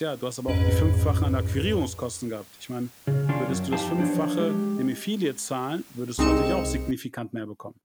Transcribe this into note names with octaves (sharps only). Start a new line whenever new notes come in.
A#1 F2 G#2 C#4 B4 D7
C#3
D#3 C#4 D4 F4
F#2
F2 E3 D#4 G4 F5 A5
E3 F3 D4 C5 C#5
G#3 G4
C2 G#3 C4 D#4 C#7 E7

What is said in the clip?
ja, du hast aber auch die fünffachen an Akquirierungskosten gehabt. Ich meine, würdest du das Fünffache dem Affiliate zahlen, würdest du natürlich auch signifikant mehr bekommen.